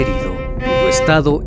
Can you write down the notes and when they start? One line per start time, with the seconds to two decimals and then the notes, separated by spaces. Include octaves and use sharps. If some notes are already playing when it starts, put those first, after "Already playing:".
Already playing: C4
0.61 C4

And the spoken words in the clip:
herido cuyo estado